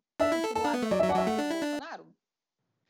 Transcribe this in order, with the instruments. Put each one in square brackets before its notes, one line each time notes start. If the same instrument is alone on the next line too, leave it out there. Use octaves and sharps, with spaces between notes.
[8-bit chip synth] D4 [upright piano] E5
[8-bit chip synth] E4
A4
[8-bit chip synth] A4 [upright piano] A5
[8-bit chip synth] D4
B3
A3
[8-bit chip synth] F#3 [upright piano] D5
[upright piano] E5
[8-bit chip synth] F#3
[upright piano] F#5
[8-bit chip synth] F#3 [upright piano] E5
[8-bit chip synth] A3 [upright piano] F#5
[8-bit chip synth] D4
E4
D4